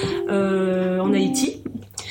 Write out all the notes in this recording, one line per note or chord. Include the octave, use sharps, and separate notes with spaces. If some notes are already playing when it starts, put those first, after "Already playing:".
Already playing: G4
F4
D4
C4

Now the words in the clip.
euh, en Haïti.